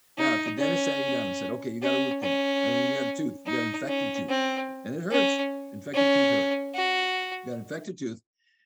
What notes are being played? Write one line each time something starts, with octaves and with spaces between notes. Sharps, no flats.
D#4
C#4
C#4
C#4
D#4
C#4
C4
C#4
C#4
F#4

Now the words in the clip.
Now, if the dentist sat you down and said, "Okay, you got a root canal. I mean, you got a tooth. You got an infected tooth, and it hurts. Infected teeth hurt. You got an infected tooth.